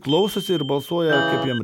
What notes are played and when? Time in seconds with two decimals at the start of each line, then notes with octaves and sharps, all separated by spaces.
0.09 G7
1.10 C#3 E3 G6 F#7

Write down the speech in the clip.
klausosi ir balsuoja, kaip jiem